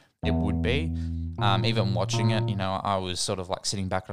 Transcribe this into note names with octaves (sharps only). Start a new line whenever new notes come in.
E2
A#2
A#2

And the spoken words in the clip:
it would be. Um, even watching it, you know, I was sort of like sitting back and I